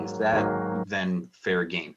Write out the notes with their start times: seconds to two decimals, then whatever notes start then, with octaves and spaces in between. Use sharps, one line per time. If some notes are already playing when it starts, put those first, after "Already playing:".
Already playing: G#2 D#3 F#3 A#3
0.33 G#2 D#3 F#3 A#3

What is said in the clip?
Is that then fair game?